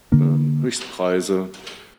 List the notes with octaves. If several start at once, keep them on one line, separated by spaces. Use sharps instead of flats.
D3 A#3 D4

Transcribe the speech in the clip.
ähm, Höchstpreise